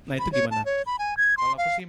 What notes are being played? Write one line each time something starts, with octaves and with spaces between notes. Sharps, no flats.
B5
C#5
A5
C#5
B5
G#5
G#6
C6
F5